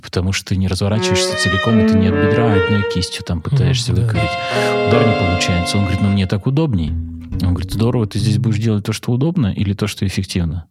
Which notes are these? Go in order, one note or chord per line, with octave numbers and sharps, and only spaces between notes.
F#3
D#5
A3
D3
A#4
C5 F5
B2 G#3
D3 C#5
E2
F#2 A#3
D4
C3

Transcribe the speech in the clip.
Потому что ты не разворачиваешься целиком, и ты не от бедра, а одной кистью там пытаешься mm, выковырить. Да, да. Удар не получается. Он говорит, ну мне так удобней. Он говорит, здорово, ты здесь будешь делать то, что удобно, или то, что эффективно?